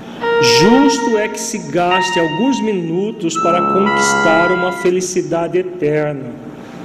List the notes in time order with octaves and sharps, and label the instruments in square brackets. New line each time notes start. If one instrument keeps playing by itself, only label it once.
[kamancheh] A#4
[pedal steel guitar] A#5
[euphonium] C#2 [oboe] E6
[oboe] F5 [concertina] B5